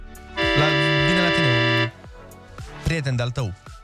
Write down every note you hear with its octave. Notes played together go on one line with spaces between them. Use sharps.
E4 G4 D5 F5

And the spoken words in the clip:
la, vine la tine un prieten de-al tău